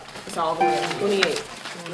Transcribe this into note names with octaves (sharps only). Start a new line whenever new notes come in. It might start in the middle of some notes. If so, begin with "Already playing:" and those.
F4 G5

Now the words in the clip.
It's all the way up to 28.